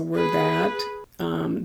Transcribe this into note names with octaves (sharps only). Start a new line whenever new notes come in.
G#4 B4